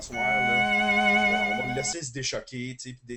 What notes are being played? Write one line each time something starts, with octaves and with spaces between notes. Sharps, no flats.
G#3 F#5